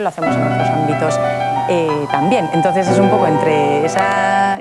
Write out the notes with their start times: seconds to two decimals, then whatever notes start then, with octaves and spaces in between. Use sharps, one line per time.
0.22 E5
0.26 B2 G3 C#4 F#5
0.42 E5
0.51 F#5
0.59 G5
0.91 E5
1.08 D5
1.24 F#5
1.40 G5
1.56 A#5
1.89 B5
2.10 G5
2.21 A#5
2.53 G5
2.82 G5
2.86 A#2 G3 B3 F#4 F#5
3.02 G5
3.19 A#5
3.35 A#5
3.52 G5
3.67 F#5
3.84 E5
3.94 F#5
4.00 E5
4.17 F#5
4.32 G5